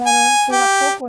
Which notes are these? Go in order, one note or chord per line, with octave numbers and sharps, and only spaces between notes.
G#5
G4